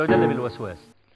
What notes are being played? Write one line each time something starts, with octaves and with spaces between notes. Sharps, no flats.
A#2 D3